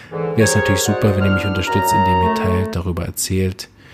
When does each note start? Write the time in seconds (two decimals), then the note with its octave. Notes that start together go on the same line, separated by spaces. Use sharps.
0.11 G#2 D3 E3
0.40 G4 G#4 A#4 C5 C#5
0.86 F#4 G#4 C5 D5 D#5 F#5
1.20 E2 B3 D4 F6
1.67 F#2 A#5
2.23 A3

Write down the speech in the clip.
wäre es natürlich super, wenn ihr mich unterstützt, indem ihr teilt, darüber erzählt.